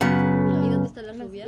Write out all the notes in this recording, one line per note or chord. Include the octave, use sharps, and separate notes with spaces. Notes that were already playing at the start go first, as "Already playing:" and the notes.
F#2 C#3 B3 F#5